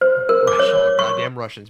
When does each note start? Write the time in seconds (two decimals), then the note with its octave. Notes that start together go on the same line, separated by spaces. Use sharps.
0.01 C5
0.29 A#4
0.47 D6
0.59 C#5
0.99 C#6